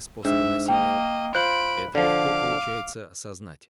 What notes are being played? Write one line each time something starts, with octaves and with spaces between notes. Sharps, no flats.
G#2 D4 E5
A#3 D#5 G5
F4 C5 B5 F#6 D7 F#7
D3 F3 F5 D6